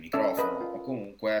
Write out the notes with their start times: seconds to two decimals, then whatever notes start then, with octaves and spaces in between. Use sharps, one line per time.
0.13 C#4 A4 D5 E5 E6
0.37 A#4 B4 D#5
0.61 F4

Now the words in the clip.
microfono o comunque